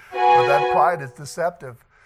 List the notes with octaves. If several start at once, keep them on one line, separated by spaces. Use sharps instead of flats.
F#4 B4 G#5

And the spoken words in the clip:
But that pride is deceptive.